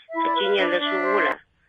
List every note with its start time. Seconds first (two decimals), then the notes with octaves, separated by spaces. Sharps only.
0.09 E4 E5
0.25 D5
0.36 B4
0.42 F5
0.56 D4 E5
0.69 D5
0.79 D4 E5
1.02 C5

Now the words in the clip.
她今年二十五了，